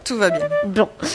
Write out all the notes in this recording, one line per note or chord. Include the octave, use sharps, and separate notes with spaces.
E5
D5
D5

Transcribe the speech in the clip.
Tout va bien. Bon.